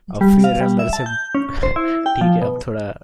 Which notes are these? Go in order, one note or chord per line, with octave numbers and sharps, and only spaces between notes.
G3
F5
G3
E5
A5
G6
C#4
C5
E4
G5
F3
B2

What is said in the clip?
अब फिर मेरे से ठीक है अब थोड़ा